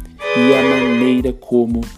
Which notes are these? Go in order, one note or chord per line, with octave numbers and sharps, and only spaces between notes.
G#4 B4 D5 C6 D#6